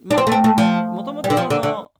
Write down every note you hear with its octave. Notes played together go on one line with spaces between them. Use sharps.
D4
C4
A3
C4
A3
F3
G3
D3
F3
D3
D3